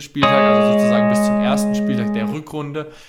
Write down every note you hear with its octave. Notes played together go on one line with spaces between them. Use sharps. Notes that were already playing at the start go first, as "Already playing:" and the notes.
G#3 G#4 C#5 D#6